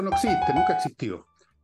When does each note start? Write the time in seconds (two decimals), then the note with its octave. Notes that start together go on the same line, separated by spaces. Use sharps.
0.12 G5
0.27 F#5
0.42 G#5
0.56 F#5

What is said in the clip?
no existe, nunca ha existido.